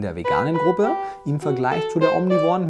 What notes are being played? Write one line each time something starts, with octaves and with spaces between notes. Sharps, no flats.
B4
B4
G4
F#4
A4
C5
D5